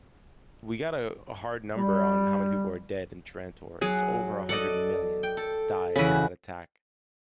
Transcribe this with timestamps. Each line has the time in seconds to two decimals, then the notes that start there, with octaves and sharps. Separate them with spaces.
1.76 G3
3.82 F#3 G#4
4.49 A4 D5 D#5 F#5
5.23 G5
5.37 A4
5.96 C#3 E3 F#4 B5